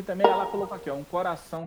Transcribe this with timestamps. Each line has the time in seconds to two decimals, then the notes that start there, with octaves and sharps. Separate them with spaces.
0.24 A#4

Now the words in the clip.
também, ela colocou aqui, ó, um coração